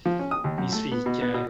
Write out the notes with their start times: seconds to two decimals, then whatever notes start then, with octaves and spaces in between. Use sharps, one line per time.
0.05 F3
0.19 C#4
0.31 D#6
0.44 D#2
0.58 F#2
0.72 A3
0.92 B3
1.06 B2
1.21 B3
1.34 B2